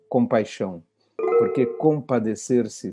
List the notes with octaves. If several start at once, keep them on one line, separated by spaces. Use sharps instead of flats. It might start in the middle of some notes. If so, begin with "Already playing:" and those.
F#4 A4 A#4 F#5